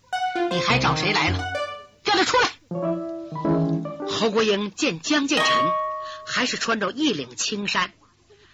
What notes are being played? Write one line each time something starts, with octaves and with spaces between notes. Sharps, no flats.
F#5
F4
C5
C2
D#3
D#3
F#2
F#5
D5
F3 C#5
E4 D5 E5
D#3 B5
D#3 E3 G#3 C#4 E4
D5
D4 G4
D#5 C#6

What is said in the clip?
你还找谁来了？叫他出来！侯国英见江建成还是穿着一领青衫。